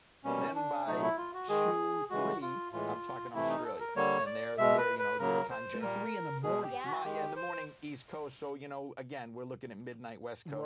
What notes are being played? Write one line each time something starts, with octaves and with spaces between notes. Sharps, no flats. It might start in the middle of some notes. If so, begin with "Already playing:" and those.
B2 G3 A#3 C#4
D4
A#2 F#3 A3 D#4
E4
F4
F#4
D#3 G#3 G#4
C#3 E3 G#3 F#4
F4
A2 E3 G#3 F4
C3 E3 A3 E4
D#4
A4
A#4
D3 G3 A#3 C#5
D5
B2 G#3 E5
B4
B4
C#3 F#3 A#3 A#4
C5
A#2 G3 A#3 A#4
B2 G#3 G#4
G4
F#4
D#3 G#3 G4
C5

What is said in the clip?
Then by two, three, I'm talking Australia, and they're they're you know their time Two, three in the morning. Yeah. my, yeah, in the morning East Coast. So you know, again, we're looking at midnight West Coast.